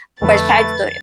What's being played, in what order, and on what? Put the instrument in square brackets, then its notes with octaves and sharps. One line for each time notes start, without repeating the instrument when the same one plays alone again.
[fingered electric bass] F2 D3 [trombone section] A3 [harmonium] B4 [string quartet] A6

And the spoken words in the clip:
большая аудитория.